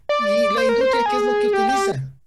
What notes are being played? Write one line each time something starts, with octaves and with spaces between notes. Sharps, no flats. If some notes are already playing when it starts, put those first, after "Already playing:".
D5
C5
A#4
C5
A#4
G#4
G4
G4